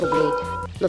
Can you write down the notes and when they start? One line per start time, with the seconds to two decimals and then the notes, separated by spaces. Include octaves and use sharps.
0.04 B4
0.12 B5
0.20 B4